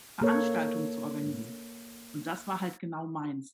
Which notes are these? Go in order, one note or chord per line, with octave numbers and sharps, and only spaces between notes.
A#3 A4 A#4 C#5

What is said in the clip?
Veranstaltungen zu organisieren. Mhm. Und das war halt genau meins.